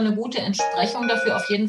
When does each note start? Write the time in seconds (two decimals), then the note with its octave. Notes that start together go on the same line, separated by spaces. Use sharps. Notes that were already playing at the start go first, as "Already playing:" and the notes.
0.59 A#4 C#5 D#5 G#5
1.03 C5 F#6 D7 D#7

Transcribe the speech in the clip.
eine gute Entsprechung dafür. Auf jeden